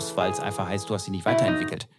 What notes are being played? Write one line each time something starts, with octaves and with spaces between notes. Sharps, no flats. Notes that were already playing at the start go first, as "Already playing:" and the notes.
Already playing: C#3 E3 A3
G#4
B2 F#3 A3 E4
D#4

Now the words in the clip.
weil es einfach heißt, du hast dich nicht weiterentwickelt.